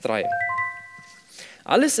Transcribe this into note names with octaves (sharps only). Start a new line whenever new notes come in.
F5
G6
B6
C6
B6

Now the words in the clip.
3. Alles